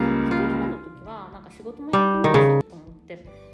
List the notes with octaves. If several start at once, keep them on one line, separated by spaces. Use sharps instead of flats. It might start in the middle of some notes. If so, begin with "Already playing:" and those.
Already playing: C#2 C#3 G3 A#3 F4
F4
G3
D#3
C#3